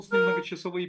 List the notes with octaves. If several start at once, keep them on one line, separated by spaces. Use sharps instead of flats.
A#4